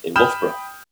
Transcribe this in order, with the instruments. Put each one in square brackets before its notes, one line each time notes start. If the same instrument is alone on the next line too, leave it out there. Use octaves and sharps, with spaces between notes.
[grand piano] G5 B5 D#6 F6 G6 E7